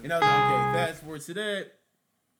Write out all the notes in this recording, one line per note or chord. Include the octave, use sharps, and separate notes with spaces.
C2 G#4